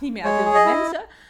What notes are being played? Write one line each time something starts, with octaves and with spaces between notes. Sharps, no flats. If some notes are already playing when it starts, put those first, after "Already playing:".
G#3 C#5
G#4
D#5
E4